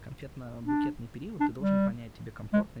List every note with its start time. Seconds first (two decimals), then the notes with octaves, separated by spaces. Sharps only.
0.65 D4
1.40 D4
1.59 G3
2.53 G#3